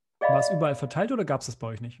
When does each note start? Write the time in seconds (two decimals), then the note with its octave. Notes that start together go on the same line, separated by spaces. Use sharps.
0.21 G#4 D5 D#5 F5 B5 C6